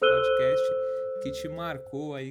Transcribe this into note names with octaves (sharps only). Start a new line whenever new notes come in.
A4 C5 E6 F#6 D#7 G7